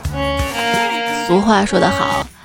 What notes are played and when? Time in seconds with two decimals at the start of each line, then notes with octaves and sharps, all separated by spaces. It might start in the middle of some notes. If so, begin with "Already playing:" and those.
0.14 C#4
0.53 A#3
0.92 A#3
1.69 C#4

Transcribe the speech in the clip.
俗话说得好，